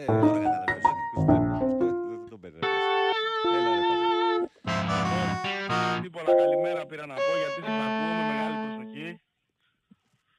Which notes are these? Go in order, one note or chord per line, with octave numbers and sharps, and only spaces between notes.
A2
D#4
F#5
A#6
A#5
G#1
A#1
C4
F4
G4 A4 F#5 C#6
F4
F2 G#2 C5 E5
B3 D5 E5
F#4
G3
A#2 F3 F#4 A#4 D#5
F4 C5 D#5 G5
C#5
A3